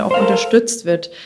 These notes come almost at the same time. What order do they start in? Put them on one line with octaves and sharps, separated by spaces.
C5 F5 A#4 A4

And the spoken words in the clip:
auch unterstützt wird.